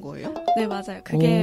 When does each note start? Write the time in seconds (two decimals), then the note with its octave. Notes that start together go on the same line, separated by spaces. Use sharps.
0.24 D#4
0.36 E4
0.48 F5
0.59 A4
0.71 F#4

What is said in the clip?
거예요? 네, 맞아요. 그게